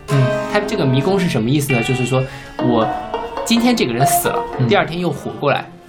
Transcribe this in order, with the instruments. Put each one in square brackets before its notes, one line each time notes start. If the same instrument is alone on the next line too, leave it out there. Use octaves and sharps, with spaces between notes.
[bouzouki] G#3 A3 C4 D#4
[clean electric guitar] G4
[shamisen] D#4
F#4
A#4
C#5
F4
F5
A#4
D3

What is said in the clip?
嗯它这个迷宫是什么意思呢？就是说我今天这个人死了，嗯第二天又活过来，